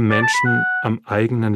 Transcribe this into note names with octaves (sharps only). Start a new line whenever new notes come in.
D5
A5
B5
F#5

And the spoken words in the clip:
Menschen am eigenen